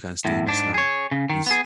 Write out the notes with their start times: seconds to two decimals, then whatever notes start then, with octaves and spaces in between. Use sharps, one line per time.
0.25 E2 A2
0.47 G#2 D4
0.74 G#4 C#5
1.11 C#3
1.30 D#3
1.46 B3 G#4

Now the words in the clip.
can stay in this land is,